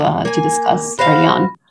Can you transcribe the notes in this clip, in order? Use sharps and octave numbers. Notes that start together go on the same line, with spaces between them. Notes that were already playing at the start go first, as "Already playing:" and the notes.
A#3 G#5
F#4 C5 F5 B5 A#6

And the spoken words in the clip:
uh, to discuss early on.